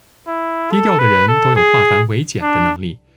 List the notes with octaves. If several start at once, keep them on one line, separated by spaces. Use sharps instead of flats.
E4
A4
B4
A4
G#4
D4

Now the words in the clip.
低调的人都有化繁为简的能力，